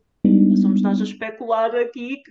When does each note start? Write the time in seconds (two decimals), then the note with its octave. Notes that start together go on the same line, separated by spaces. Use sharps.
0.25 G3 G#3 B3 D4 D#4